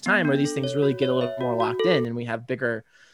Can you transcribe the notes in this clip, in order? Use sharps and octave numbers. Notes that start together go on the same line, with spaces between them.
B3
D4
A4
C#5
F#4
C#5
E5
F#4
F#4
A4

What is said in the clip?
time, where these things really get a little more locked in and we have bigger